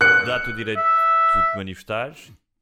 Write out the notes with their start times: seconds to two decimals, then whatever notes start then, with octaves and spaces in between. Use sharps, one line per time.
0.01 F#6 C#7
0.77 E5